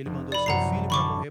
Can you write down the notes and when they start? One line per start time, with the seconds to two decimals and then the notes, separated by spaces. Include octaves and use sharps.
0.05 F1
0.32 D5 B5
0.46 A1 F#2 C3 F#5 A#5 C7
0.90 D3 A4 B5 C#6 D6